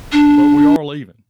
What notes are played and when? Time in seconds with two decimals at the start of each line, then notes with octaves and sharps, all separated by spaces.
0.13 D4